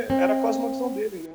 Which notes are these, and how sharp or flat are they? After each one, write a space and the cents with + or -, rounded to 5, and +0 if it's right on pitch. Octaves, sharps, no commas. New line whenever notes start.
C4 +30